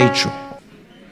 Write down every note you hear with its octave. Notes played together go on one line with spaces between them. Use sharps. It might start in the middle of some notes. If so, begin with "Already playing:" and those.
C#4